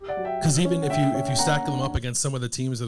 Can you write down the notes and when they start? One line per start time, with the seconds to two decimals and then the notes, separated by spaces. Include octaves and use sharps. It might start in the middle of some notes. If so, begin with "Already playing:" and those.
Already playing: G4
0.08 D5 F#5
0.17 F#3
0.25 E5 G5
0.42 F#3
0.65 C#4
0.82 F#5
0.89 D2 E5 G5
1.14 C#4
1.28 G5
1.39 A#3 F#5 A#5
1.64 D4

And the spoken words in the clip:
because even if you if you stack them up against some of the teams that